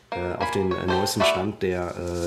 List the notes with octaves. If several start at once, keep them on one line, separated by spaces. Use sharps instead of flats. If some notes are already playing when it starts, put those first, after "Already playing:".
A#3
A#3 G#5 B5
C#5
A4 C5 G5
A3 E4 F#4 D5 E5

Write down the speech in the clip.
auf den äh, neuesten Stand der,